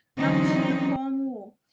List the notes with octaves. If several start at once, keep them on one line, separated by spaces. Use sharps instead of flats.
D3 E3 F#3 C4 C#4 D#4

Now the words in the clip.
Não tinha como